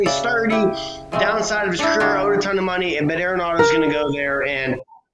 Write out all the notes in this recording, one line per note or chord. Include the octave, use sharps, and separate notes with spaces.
C#3 D5 E5 F#5
E4 G4
F3 G#3 A3 C4
D4 E4
D3 G3 A#3 F#4 G4
A#4